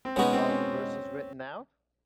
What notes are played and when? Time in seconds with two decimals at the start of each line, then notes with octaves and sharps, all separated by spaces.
0.05 C4
0.16 B2 G#3 B3 C#4 D#4 F#4
0.33 C4
0.49 C#4